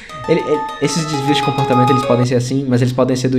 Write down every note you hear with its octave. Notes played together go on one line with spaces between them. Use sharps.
D#5
A5
D#5
A5
D#5
E5
E5
G#4
G#4
D#6
G#4
D#6
D#6
C#5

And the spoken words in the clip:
Ele, ele, esses desvios de comportamento eles podem ser assim, mas eles podem ser do